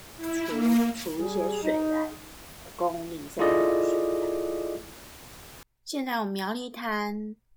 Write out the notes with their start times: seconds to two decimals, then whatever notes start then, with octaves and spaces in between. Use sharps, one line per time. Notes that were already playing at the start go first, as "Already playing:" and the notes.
0.17 E4
0.50 A#3
1.19 G3 G#4
1.64 D#4
3.39 E4 F4 G#4 A4 D5 D#5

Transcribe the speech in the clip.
储储一些水来供民生用水这样。现在我们苗栗滩